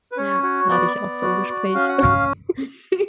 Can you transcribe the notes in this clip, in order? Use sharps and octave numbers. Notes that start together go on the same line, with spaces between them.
B4
C#4 C#5
F#4 C#5
B3 D5
B3
F#4
F#4
C#4 F5
F#5
C#4 F5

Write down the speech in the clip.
Ja. Da hatte ich auch so ein Gespräch.